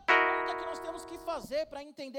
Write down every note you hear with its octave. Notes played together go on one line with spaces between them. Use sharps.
E4 F#4 A#4 D#5